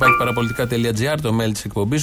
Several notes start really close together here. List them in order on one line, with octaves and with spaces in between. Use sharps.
F6 D6 D7